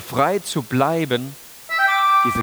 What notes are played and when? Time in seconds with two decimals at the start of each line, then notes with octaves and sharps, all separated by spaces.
1.70 E5
1.79 G5
1.88 D6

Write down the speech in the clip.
frei zu bleiben, diese